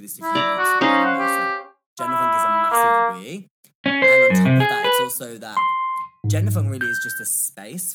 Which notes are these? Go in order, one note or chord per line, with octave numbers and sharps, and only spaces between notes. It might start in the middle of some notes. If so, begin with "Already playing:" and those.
E4
D5 A#5
F#4
C#4 D#4 C5 F5
F#5
G4
E4
A#3
C#4
C5
F#2
C3
G#4
B4
C6
G#2
G6